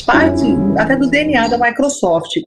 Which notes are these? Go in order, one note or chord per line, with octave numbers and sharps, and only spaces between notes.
F#2 C#4 E4
C#3
E3
E3
G2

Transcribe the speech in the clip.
parte até do DNA da Microsoft.